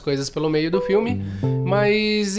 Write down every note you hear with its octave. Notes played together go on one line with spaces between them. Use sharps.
B4
G2
C3 A4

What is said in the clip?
coisas pelo meio do filme. Mas